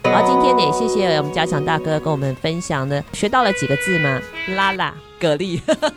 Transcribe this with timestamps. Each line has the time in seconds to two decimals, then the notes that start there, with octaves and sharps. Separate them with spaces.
0.04 F#3 B3 B4 D#5
3.38 B4
4.34 E4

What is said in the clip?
好，今天呢，也谢谢我们嘉祥大哥跟我们分享的，学到了几个字吗？拉拉、蛤蜊、